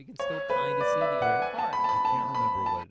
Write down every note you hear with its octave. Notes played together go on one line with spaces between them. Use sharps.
C#5
B4
D5
E5
F#5
G#5
A5
B5
A5
B5
A5
B5
A5